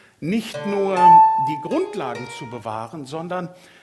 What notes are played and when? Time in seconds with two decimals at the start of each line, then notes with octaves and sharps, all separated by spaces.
0.54 D3
0.97 A5
1.71 G#4
2.15 A#4